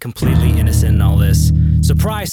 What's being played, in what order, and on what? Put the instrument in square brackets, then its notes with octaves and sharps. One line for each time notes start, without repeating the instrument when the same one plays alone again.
[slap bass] D#1 C2 A2 D#3